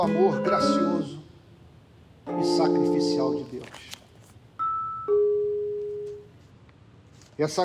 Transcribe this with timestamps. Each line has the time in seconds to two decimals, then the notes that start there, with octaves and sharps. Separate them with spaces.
0.03 G#3 B4
0.31 C5 B5 F#6
0.45 D5 E6
0.60 G#3 C#4 D4
2.26 D3 F3 G#4
4.59 E6
5.08 G#4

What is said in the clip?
amor gracioso e sacrificial de Deus. Essa